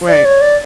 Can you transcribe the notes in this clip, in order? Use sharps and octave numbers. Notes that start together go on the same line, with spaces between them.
D5
C#5
D5